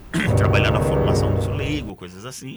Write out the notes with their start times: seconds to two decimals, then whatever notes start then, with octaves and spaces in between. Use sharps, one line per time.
0.23 G1 C#2 G2 B2 D#3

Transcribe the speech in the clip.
trabalhar na formação do leigo, coisas assim.